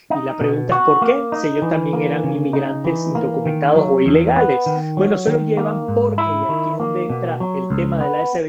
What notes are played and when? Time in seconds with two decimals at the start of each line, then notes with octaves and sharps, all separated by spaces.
0.10 D#4
0.41 B2
0.72 F#4
1.02 A#3
1.32 D#4
1.62 E3
1.93 A#3
2.23 C#3
2.53 D#4
2.85 E3
3.15 A#3
3.46 D#3
3.75 F#3
4.06 E2
4.36 B3
4.66 D#3
4.97 F#3
5.27 D#3
5.57 A#3
5.88 G#2
6.18 E4
6.49 D#3
6.80 A#3
7.10 B2
7.40 F#3
7.70 C#2
8.01 B3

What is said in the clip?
Y la pregunta es por qué, si ellos también eran inmigrantes indocumentados o ilegales. Bueno, se lo llevan porque, y aquí es donde entra el tema de la SB